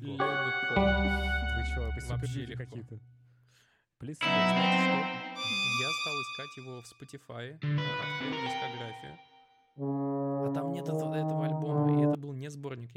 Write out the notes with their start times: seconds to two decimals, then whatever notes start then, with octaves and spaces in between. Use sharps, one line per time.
0.20 G4 C#5 F#5
0.76 C#2 G3
2.09 B2
4.23 F#3 B3 D#4 E4
4.57 C4
5.37 D6 D#6
7.63 D3
7.78 B4
8.02 F#5
8.20 C3
8.33 A#4
8.46 G5
9.79 C#3
10.84 D#3
11.67 D3